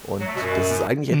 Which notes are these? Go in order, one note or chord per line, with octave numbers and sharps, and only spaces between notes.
F#3
A3
B2
F#2